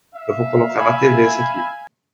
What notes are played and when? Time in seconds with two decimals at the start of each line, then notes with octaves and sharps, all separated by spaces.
0.14 E5 F5
0.78 G#5 B5